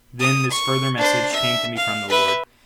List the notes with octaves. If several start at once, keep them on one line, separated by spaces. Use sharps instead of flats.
D#6
C#6
D4 C5
E5
F5
B4 E5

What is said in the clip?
Then this further message came to me from the Lord